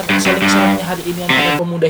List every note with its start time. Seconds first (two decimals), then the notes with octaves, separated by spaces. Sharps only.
0.10 G2
0.26 F#2
0.42 G2
1.30 C3
1.37 D3